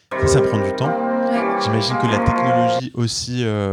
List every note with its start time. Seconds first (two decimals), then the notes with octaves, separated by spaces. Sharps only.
0.11 C3 D#3 G3 C4
0.84 A#3 C4
1.34 E3 G3 C#4 D6
1.90 G#3 A#3
2.08 F#2 F3
2.36 F3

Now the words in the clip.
Ça, ça prend du temps. Ouais. J'imagine que la technologie aussi